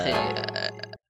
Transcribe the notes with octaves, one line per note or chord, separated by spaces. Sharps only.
A2 F#3 G#3 F4 G#5